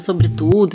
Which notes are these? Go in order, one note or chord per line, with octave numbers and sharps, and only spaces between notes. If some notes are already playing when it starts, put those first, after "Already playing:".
A2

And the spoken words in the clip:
sobre tudo